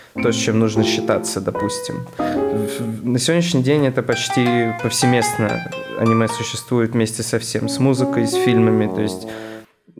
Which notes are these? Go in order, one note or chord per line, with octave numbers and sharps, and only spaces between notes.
A2 C4 C#7 D7
A3 E4 F4 G4
B4 A#6
E1 B3 D#4 F5 D#6
C#4 G4 G#4
G5
G4
F4
B4
G4
G#4
G5
C5
D6
A#4
C#4
C#4
F#4
F#2
A2